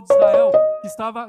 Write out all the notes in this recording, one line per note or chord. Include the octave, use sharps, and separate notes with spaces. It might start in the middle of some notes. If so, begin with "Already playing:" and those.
C#5
D#5
C#5
D#5